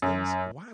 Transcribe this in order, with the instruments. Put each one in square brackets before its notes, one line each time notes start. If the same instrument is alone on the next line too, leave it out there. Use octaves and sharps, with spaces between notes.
[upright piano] F#2